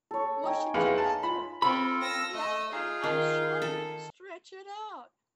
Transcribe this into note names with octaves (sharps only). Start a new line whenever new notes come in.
A4 C#5
D#4 G5 G#5
E2 B4 F5 F#5 C6
A5
F4 B5
C4 F4 A4 B5
E6 A#6
A3 D#5 E6
D#4 F4 G#4 F5
D#3
A4